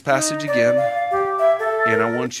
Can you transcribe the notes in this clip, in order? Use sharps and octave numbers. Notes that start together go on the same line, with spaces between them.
D#4
D5
F5
G4
E5
A4
A#4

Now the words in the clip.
passage again and I want